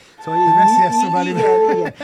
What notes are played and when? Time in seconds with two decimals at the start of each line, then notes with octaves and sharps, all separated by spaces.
0.23 A5
1.30 A4